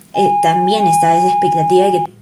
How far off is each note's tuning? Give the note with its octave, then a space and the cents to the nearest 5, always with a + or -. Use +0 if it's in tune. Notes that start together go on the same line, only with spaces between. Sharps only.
G#5 -25
G#5 -25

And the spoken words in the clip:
eh, también está esa expectativa de que